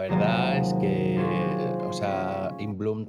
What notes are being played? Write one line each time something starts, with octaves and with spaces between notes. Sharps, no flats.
D#2 C3 F3 F#3 G#3 A#3
C4 D4 F4 G#4 C5 C#5
C4
C6
C#4